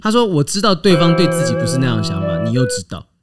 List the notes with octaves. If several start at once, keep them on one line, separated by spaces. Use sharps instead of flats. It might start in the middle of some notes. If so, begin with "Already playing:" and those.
E3 F#4 C5
D5
B4